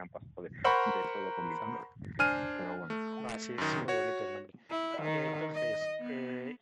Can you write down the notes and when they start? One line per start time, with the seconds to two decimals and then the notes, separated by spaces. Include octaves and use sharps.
0.64 A#4 C5 F#5 A#5 B5 C#6
2.19 D4 C5 G#5 F6 D#7
2.90 A3
3.58 F#2 D#3
3.88 F#4 C#5
4.70 E4
5.01 D#3
5.54 D#5
6.00 B3